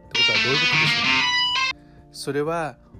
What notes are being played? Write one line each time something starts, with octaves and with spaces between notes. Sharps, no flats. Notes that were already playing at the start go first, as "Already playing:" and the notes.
A#4
A3
B3
D#3
A#3
C3
B5
C5